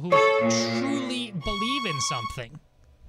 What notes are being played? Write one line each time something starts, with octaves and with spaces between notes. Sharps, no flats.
A4 C#5
A#2
C#6